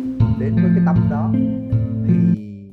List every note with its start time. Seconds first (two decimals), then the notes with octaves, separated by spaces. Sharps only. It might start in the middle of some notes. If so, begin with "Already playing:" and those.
Already playing: C4
0.20 A2
0.57 F3
0.95 A2
1.34 C4
1.72 A2
2.09 F3